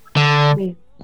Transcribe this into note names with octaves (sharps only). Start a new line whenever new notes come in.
D3